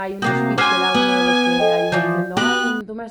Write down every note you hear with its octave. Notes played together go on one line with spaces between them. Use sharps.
C3 A#3 F#4 G5 D#6 G6
C#4 F#4 C5 G#5 D6 F6 G#6
B3
A4 D#5 G5
E3 F3 F4 D5 G6
B3 F#4 G4 F#6 F#7